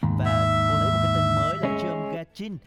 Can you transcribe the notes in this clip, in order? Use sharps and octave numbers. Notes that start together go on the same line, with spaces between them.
D#2 G#2
E5
G#3 C#4